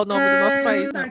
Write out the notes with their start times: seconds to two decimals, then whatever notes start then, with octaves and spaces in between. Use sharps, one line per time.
0.12 C#4